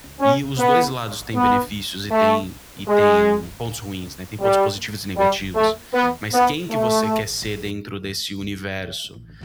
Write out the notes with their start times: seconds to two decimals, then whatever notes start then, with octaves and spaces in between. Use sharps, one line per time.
0.20 C#4
0.58 B3
1.35 B3
2.11 A3
2.88 G#3
4.41 G3
5.17 G3
5.55 A3
5.94 B3
6.32 B3
6.70 A3